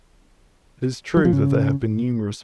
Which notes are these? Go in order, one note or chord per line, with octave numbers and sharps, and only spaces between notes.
F#3
F3
C#3